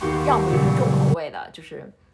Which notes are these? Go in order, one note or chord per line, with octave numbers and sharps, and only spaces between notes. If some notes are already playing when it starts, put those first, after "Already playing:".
D#2 B3 F#4 G4 G5 C6
E2 A#2 C#3 F#3 G3 B3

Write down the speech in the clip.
要么就是重口味的，就是